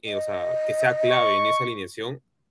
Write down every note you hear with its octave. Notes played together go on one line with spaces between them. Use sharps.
D#5
C#6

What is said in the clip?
en- o sea, que sea clave en esa alineación,